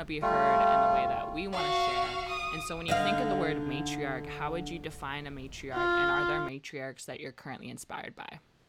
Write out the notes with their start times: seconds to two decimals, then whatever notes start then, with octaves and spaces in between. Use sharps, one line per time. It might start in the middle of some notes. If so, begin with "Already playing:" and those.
0.22 G3 A3 F4
1.53 F#4 F5
2.29 D#6
2.88 D3 D#4 F5
5.74 F4